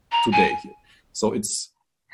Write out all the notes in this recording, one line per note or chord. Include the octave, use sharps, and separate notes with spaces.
A#5
G#5